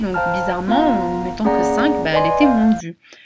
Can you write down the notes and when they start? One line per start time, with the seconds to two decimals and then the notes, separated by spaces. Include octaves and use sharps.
0.14 C5 F5 G5 A5 A#5 F6
0.68 B3 F4 F5 A#5
1.44 A#3 C#4 G#4 D5 F#5 A#5
2.12 B4 D5 D#5 G#5 C6
2.42 F5 G6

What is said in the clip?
Donc bizarrement, en mettant que 5, bah, elle était moins vue.